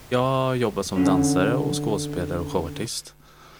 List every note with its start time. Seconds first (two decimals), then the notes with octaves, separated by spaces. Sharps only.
0.96 D3 C#4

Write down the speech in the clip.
jag jobbar som dansare och skådespelare och showartist.